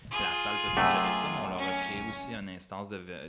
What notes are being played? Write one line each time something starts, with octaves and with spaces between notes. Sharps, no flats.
F4 G#4
F#2 C3 A3
C#4